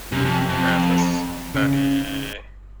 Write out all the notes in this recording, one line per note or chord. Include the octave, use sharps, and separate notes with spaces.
F#2 C3
F2
F2
C#3